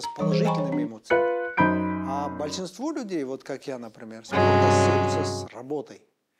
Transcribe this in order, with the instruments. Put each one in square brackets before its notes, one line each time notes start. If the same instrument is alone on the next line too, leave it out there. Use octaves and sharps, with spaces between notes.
[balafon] A#5
E3 G3 C#5
E3 G#4 C5
D#5 G5 G#5 A#5 B5 C#6
C#5
D4
[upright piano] F4 B4 F#6 C#7
F#2 D#4 C5 B5 G6 D7
[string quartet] G2 C3 F#3 G#3 C#4